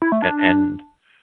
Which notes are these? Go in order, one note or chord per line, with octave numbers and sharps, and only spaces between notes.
E4
A3
D4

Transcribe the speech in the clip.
and, and